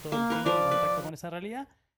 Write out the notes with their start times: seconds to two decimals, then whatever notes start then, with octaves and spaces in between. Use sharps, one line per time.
0.12 A#3
0.30 A#4 B4
0.46 F3 A#4 D5
0.71 B4